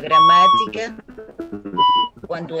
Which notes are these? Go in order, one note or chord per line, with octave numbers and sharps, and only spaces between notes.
C#6
B5